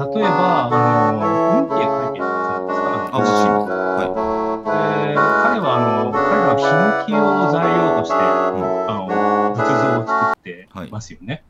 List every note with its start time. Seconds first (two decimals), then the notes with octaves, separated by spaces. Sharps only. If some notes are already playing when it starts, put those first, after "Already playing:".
Already playing: C#3
0.21 F#3 B3 D4
0.70 D3 B3 F#4 A4
1.19 E3 E4 A4 C#5 E5
1.69 C#3 A3 E4 A4
2.18 F#2 G#3 C#4 F#4
2.68 G#3 D4 F#4
3.16 G#2 C#4 F#4 C#5 F#5
3.66 F#2 C#4 E4 B4
4.15 A2 F#3 A3 E4
4.64 G#2 A3 E4 B4
5.13 A2 G#3 C#4 F#4 B4
5.63 B2 E4 A4 D5
6.12 C#3 B3 D4 F#4 A4
6.61 E4 B4 D5 F#5
7.11 D3 F#3 A3 C#4
7.60 E2 D4 A4 C#5 E5
8.09 F#2 D4 G#4 C#5 E5
8.59 E4 A4 E5
9.07 G#2 D4 F#4 C#5 F#5
9.57 A2 D4 G#4 B4 E5
10.06 A3 C#4 F#4